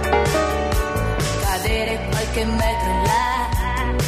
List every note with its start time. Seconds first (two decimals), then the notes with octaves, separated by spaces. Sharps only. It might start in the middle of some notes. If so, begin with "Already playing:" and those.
0.12 G#4 A#4
0.34 D#4
2.48 A#5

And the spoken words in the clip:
Cadere qualche metro in là,